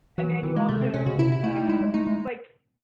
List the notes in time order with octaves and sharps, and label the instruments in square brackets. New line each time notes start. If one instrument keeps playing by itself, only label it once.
[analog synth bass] E3 [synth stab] F#3
[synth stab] D#3
[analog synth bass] D#3 [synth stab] E3
[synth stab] G#3
[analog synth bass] C3 [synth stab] A3
[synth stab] C4
[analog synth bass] C3 [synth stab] C#4
[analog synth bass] C#3 [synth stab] F#4
[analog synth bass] C3 [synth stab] E4
[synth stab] E4
[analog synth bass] A3 [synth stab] E4
[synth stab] D#4
[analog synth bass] G#3 [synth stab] E4
[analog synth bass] G#3
[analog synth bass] A3 [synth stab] D#4
[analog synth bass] G#3